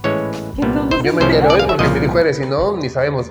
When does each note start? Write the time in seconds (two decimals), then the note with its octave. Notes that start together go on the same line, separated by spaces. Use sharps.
0.04 A2 E3 G#3 C#4 C#5
0.62 C2 A#2 G3 B3
0.91 C5
1.20 C2 C3 F3 A3 C#4 C5
1.50 D5
1.59 F5
1.69 E5
1.79 C2 A#2 F3 D#5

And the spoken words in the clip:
yo me enteré hoy porque me dijo Eres, y no, ni sabemos.